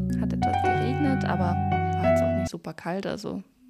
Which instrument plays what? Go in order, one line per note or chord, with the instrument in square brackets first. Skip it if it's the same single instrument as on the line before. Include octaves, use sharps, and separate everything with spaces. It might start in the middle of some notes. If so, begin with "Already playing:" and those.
Already playing: [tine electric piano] D2 C3 F#3
B3
[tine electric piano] F#2 [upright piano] F#5
[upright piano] G5
F#4 F#5
[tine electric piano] D3
G3
F#2
[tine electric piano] E3 [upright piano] F#4 F#5
[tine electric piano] B3 [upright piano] E5